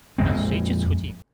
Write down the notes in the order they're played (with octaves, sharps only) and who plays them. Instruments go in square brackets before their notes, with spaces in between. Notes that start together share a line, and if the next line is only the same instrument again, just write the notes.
[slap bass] A#1 F2 G#3 C4